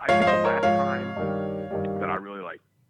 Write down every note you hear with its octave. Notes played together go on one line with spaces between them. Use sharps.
G#2 F3 C#5 F5
F5
C5 D#5
A#4 C#5
G#2 F3 C#5 F5
G2 D#3 G3
G2 D#3 G3